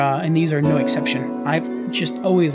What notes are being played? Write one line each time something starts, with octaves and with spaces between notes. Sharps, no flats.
B3 C#4 E4 A4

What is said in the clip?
uh, and these are no exception. I've just always